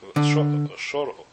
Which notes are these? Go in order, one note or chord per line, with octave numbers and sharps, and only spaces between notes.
D3